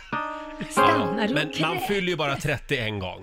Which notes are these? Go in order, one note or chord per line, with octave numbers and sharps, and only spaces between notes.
D4 D#4
C4 C#4 G#4 C5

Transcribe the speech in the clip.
Stannar du Men och man fyller ju bara 30 en gång.